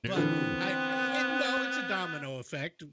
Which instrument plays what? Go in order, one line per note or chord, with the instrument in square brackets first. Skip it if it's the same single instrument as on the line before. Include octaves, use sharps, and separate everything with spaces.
[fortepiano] D3 E3 [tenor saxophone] B3 [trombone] C4